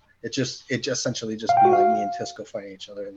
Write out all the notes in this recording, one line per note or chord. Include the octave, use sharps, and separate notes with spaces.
F5
G5
F#4
F5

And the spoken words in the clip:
It just it just essentially just being like me and Tisco fighting each other, and